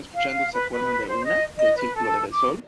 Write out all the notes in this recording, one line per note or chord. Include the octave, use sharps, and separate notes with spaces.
F5
B4
B4
C5
D#5
D#5
B4
A4
D6